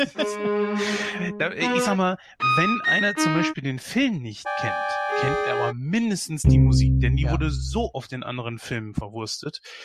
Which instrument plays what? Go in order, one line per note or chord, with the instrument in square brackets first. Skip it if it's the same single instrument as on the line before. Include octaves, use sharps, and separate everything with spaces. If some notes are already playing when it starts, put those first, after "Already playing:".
[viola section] G#3
B3
[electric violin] D#6
A#6
D#4
[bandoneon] D5 G5 G#5
[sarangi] G#4
[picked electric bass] C2 C3 C4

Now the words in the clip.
Ja, ich sag mal, wenn einer zum Beispiel den Film nicht kennt, kennt er aber mindestens die Musik, denn die ja. wurde so oft in anderen Filmen verwurstet,